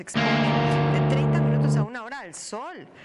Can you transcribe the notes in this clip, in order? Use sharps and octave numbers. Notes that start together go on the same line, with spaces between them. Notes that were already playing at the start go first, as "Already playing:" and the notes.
D2 A#3